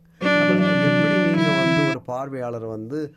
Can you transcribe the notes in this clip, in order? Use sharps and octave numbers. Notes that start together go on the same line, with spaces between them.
F#3 D4
E3
F#3
E3 D4
C3
F#3
E3
F#3
E3
D3 E4
D3
E3
D3